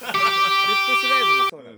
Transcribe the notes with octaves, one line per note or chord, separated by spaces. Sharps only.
G4 D6